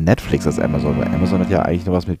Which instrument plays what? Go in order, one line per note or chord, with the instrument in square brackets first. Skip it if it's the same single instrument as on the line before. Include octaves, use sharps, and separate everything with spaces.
[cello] F#2 A#3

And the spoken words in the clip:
Netflix als Amazon, weil Amazon hat ja eigentlich nur was mit